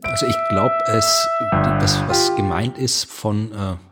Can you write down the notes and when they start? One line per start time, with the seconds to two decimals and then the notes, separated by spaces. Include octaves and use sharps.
0.04 E5 D7
1.52 G1 G2
2.10 F4 G4